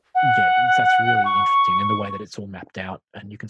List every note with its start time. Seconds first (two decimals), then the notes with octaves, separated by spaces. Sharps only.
0.15 F#5
1.25 C#6